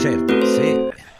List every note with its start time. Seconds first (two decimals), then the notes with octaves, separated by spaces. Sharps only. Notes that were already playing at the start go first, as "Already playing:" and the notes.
Already playing: B3 E4 G4
0.29 A3 C4 F#4 A4 B4
0.42 C5
0.54 C5
0.66 C5